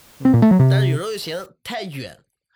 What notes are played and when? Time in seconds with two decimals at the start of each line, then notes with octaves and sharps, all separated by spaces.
0.25 C4
0.34 A#2
0.42 A3
0.51 F#3
0.59 C3